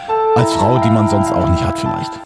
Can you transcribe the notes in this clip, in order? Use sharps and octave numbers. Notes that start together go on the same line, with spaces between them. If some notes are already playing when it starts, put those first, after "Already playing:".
Already playing: F5 G5
A4 A5
E4 A#5
A#5
A5
G5
F5
F5
G5
A5